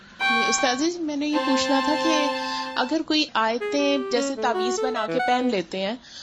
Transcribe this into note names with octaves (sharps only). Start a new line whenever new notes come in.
G5 C#6
C4 C5 A5
G#4
G4
C#4
A3
F#4
A4
E5
E3
F#5
B3